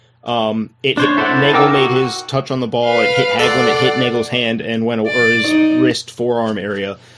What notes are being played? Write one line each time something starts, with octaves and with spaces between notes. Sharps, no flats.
D4 C5 C#5
E4 A4 C5 D5 F#5
D#4 A#4 G5 D6 E6
F#4
B4 F5
A4 D5 F#5 C6
D5
D#4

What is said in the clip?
Um, it hit Neagle made his touch on the ball. It hit Hagglund. It hit Neagle's hand and went or his wrist forearm area,